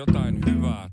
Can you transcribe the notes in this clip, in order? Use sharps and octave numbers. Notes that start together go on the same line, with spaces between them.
E1 C#2 G#2 F3
E2 E3 A3 B3